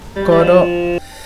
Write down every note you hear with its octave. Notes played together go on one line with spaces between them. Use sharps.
G3
G3
F3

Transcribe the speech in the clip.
から、